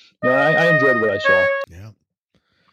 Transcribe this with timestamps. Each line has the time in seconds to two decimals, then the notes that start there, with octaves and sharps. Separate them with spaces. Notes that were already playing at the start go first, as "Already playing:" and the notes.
0.24 D#5
1.25 C#5